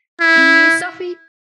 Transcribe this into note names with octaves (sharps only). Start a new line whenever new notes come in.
E4